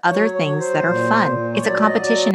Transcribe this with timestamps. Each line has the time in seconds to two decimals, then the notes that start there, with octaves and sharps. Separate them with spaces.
0.08 F#3 C#5
0.35 C#5
0.47 F#3
0.60 C5
0.86 A#2
1.24 A#2
1.53 C#5
1.63 F#3 D5
1.83 D#5
2.01 F#3 D5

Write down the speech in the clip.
other things that are fun. It's a competition